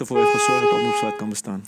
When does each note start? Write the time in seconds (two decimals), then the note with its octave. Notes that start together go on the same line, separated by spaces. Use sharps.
0.14 G#4
0.62 G#4